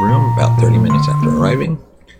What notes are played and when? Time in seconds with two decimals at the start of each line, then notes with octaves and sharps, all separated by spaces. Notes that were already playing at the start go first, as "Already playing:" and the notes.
Already playing: A#5
0.09 A#2
0.25 A#2
0.42 A#2
0.58 A#2
0.75 A3
0.90 D3 C6
1.07 D3
1.23 A#3
1.39 D3